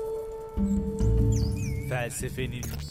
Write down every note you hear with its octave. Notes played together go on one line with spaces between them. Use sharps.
G3
D#3
A1
C#2
G2
C#3
D#4
D2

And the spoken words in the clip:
Felsefenin